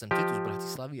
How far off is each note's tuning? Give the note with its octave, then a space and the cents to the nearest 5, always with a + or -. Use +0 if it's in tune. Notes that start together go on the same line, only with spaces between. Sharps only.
F3 +5 G4 +0 D#5 +0